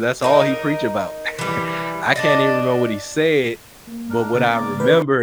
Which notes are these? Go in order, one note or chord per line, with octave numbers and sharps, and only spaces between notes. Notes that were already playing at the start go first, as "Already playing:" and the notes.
D#4 A#4 D#5
E3 G3
D4 D5 D#5
A#3
D4 A#4
C#3 A#3 B3 A#4 D5 D6
E3 C#4 E4 G4 B4 D6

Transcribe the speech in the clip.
that's all he preached about. I can't even remember what he said, but what I remember